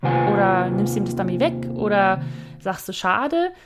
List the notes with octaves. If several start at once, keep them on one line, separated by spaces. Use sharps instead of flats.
D#2 C3 F4 B4 F#5 G#5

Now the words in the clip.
oder nimmst ihm das Dummy weg oder sagst du schade